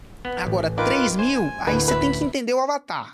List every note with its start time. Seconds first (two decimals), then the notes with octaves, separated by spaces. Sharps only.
0.25 B3
0.47 A1
0.78 D#3 F4 B4 D6
1.19 C5 G#5
1.67 D2 A2 B4
1.88 E4 B4 B5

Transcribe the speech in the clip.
Agora, 3 mil, aí você tem que entender o avatar.